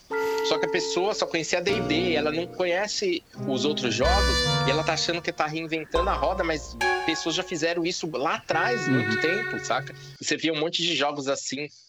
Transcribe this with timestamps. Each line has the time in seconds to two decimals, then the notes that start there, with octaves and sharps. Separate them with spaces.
0.10 C#4 A4 A5 A#5 F6 B6
1.68 B1 A#3 C#4 D#4 G#4 F#5
3.34 C3 G#3
4.04 B1 E2 B4 D5
4.45 D3 A#3
5.95 A#1 C5
6.81 F#4 C#5 G5 G#5
8.53 C#3 F#4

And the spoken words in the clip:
só que a pessoa só conhecia a D&D, ela não conhece os outros jogos e ela tá achando que tá reinventando a roda, mas pessoas já fizeram isso lá atrás, uhum. muito tempo, saca? Você via um monte de jogos assim,